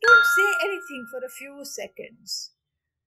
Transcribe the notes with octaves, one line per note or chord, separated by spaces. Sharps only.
F6 G#6